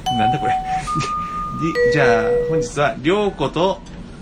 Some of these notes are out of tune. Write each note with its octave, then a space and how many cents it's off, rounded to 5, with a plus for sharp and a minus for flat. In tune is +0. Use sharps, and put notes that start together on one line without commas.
F#5 +25
D#6 -35
B4 -35